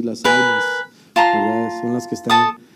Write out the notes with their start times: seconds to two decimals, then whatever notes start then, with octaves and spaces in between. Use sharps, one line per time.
0.24 A#4 B4 G#5
1.16 F4 A5 A#5 C6
2.30 A4 A5 D#6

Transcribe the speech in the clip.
las almas, ¿verdad? Son las que están